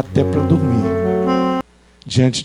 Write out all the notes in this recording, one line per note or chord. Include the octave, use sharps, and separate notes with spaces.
F#2
C4
F#2
A3
F#3
C4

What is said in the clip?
até para dormir diante